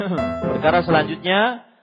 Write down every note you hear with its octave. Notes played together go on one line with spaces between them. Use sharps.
E2 E5
C3 F3 G#3
E2
C3 F3 G#3